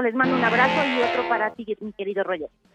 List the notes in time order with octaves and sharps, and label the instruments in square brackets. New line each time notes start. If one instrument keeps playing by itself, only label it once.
[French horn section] E2 [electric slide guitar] F3 A3 D4 [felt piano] F4
[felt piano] C5 A5
[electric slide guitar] F4 [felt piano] F5